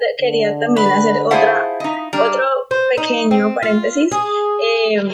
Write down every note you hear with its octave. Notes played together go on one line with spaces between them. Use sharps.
D3
B4
E4 F4 G#4 C5 F#5 A5
D#4 D#5
G3 D4 A#4
C5
D#4
C4
F4
G#4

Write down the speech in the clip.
quería también hacer otra, otro pequeño paréntesis. Eh,